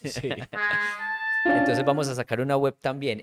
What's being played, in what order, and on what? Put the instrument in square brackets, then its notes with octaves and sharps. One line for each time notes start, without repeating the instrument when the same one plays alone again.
[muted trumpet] G#3
A5
[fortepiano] C#4 D4 F4